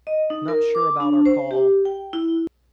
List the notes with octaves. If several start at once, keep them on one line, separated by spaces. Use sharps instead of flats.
D#5
D#4
A#4
D6
D4
C5
G4
G5
E4